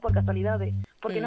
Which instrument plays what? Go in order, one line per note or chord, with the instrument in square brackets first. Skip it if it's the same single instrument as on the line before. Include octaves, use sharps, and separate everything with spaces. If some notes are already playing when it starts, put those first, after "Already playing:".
[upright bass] G2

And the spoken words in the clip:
por casualidade, porque mm.